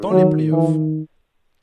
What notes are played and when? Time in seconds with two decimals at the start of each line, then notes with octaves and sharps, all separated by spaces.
0.11 D#3 F#3
0.52 E3